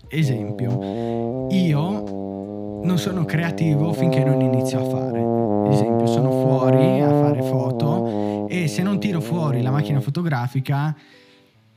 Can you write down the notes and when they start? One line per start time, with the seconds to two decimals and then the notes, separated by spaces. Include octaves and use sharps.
0.19 G#2
0.56 G2
0.94 A#2
1.32 C3
1.70 G#2
2.07 G2
2.45 G#2
3.21 G2
3.59 G#2
3.96 C3
4.71 C3
5.10 A#2
5.47 G#2
5.84 A#2
6.22 C3
6.61 C3
6.98 D3
7.36 C3
7.73 A#2
8.11 G#2
8.49 G#2
9.25 A#2
9.62 G#2